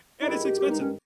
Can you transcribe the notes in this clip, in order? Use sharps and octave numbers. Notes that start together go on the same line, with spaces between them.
D#4
G2 D#3 G#3 E4
G4
G2 D#3 G#3 G4
D#4
C#4